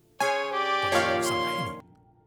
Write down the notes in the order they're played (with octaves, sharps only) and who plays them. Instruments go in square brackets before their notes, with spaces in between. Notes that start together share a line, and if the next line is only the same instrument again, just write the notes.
[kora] C#4 G#4 C5 [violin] C#5 [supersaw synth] G#5
[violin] G4 D5
[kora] A#2 D#3 F3 [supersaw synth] C#5 F5
[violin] C6